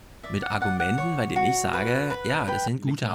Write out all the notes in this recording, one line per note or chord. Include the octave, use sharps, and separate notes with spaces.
D5 E5
F#5
D5 F#5
F#5
C#5
F#4
B4
B4
B4 G5